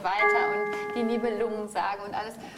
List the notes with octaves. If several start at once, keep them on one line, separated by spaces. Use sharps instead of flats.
G#4 G#5 D6 G#6 C7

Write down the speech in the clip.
weiter und die Nibelungensage und alles.